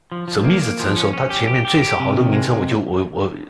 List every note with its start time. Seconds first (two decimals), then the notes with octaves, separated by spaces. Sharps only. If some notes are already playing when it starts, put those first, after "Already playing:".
0.12 F3
0.28 F3
0.45 A#3
0.62 A#3
0.80 F3
0.96 C#4
1.13 C#4
1.30 G4
1.47 G4
1.65 G4
1.82 G4
2.00 C3
2.17 D#3
2.33 G#3
2.50 C3